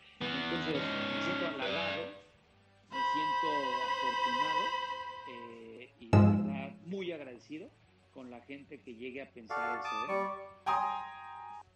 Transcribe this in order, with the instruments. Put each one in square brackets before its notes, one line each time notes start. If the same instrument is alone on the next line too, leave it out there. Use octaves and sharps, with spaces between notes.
[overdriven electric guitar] E3 B3
C#4 D#4
B4 D5
[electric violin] C5 B5
[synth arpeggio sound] G#2 F3 G#3 E6
[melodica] F#4 A4 D5 F5
A5 D6 D#6
G3 D5 C#6
[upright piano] G5 G#5 A#5 C6 D#6